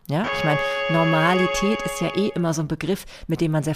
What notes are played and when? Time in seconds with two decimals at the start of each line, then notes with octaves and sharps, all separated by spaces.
0.24 G#4 C#5